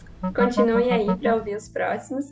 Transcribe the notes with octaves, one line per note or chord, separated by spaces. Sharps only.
F#3
G3
G#3
G3
F#3
F#3
G#3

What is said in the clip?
Continuem aí para ouvir os próximos.